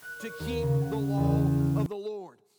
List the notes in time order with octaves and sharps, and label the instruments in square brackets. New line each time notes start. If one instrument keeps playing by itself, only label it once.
[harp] F#6
C#5
D#2
C#3
F#5
E2
E7
F6